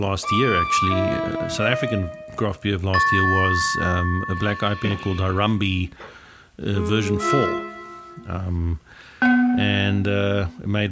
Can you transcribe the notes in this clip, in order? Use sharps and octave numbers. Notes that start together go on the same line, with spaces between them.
D6
E4
D#5
C#6 A6
G#3
F4 E5
B3 F#5